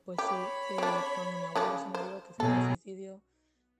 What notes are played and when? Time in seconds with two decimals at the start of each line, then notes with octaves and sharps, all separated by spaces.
0.18 G4 C#5 B5
0.78 C4 D4
1.56 C#3 F3 D4
1.95 C5
2.40 B2 F#3 G#4 A4